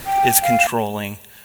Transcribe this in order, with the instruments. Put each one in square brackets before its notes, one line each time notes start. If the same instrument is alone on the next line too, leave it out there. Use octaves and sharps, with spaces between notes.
[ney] G5
F5